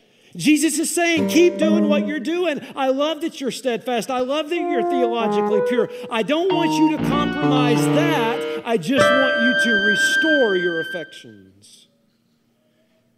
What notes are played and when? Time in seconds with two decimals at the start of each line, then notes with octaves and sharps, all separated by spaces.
1.17 G3 A#4
1.62 G#3 D#5
4.56 F4
5.20 G#3
5.51 B4
6.51 D#3 A#5
6.99 A#1 D#2 A#2
7.12 F#4
7.42 D3
7.57 A5
7.76 E4 A#4
8.98 D5 E5 G6